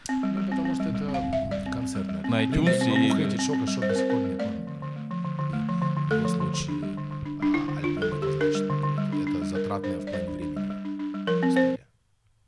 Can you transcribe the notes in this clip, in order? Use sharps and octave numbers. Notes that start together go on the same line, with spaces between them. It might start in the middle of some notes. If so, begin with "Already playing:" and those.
C4
G3
G3
C4
C4
G3
G3
C4
F5
C4
E5
G3
G3 D5
C4
C4
G3
G3
C4
C4
G3
G3 C5
C4
C4
G3
G3
C4
C4
G3
G3 C5
A#4
C4 C5
C4 A#4
G3
A3 D5
F3
D3
D3
A3
F3
D3
D3
A3
F3
D3
D3
A3 A4
F3
D3
D3
D4
G3
D3
D3
D4
G3 D4
D3 E4
D3
D4 F4
G3 A4
D3
D3 G4
D4 A#4
G3
D3
D3
G3
D4
D4
G3
G3 A#4
D4
D4 C5
G3
D5
G3 C5
D4
D4
G3
G3
D4
D4
G3
F3 A#4
C4
C4 C5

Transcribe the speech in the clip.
Ну, потому что это концерт на, На Блин, я iTunes не могу или- хейтить Шока, Шок до сих пор меня кормит, брат. И в его случае а, альбом это значит, ну, это, это затратная в плане времени история.